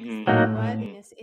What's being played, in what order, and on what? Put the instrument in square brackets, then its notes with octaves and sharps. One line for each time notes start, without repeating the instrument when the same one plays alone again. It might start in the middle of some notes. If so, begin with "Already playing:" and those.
[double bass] A2 [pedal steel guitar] F#3 A#3 D#4 F#4